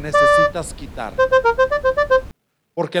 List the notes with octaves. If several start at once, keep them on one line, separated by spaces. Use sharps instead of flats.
D5
C5
C5
A#4
C5
D5
C5
D5
C5